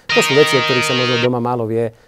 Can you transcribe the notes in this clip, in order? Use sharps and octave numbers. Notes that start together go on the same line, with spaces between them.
A#4 D#5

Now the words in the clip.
To sú veci, o ktorých sa možno doma málo vie,